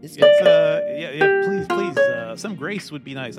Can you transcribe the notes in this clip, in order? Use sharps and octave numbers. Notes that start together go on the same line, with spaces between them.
D5
D5
G4
F4
C#5